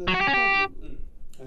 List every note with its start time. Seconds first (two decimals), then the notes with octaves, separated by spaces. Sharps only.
0.08 F#3
0.14 F#4
0.21 G4
0.27 C#4
0.34 G4